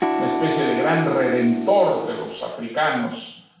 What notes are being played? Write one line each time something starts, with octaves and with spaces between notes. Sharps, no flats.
D4 E4 F#4